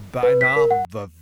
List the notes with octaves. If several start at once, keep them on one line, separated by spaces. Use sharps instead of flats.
B4
B6
A#4
F#5